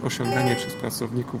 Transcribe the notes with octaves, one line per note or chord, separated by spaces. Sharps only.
G4
C#4
G4
B4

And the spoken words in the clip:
osiąganie przez pracowników